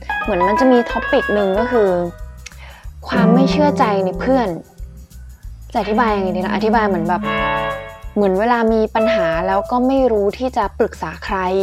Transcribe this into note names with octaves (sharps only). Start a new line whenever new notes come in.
G#5
D#5
B5
E4
E5
C5
C#5
C#5
F5
B4
D#5
F3 G3 F#4 G4 C5 E5
G#3
A2 D3 C#5
E5